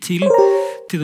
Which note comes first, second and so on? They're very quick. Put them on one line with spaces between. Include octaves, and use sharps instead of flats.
C#5 C5 A#4 A#5 G4